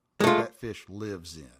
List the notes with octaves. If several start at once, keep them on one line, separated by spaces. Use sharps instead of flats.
G#3 A3 F4